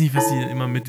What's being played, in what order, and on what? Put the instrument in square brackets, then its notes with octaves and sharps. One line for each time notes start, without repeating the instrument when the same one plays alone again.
[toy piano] D#4 E4 A4 C#5 A5